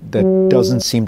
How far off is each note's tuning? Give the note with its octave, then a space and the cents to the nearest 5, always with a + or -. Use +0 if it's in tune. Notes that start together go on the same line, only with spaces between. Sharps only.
F#3 +35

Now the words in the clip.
that doesn't seem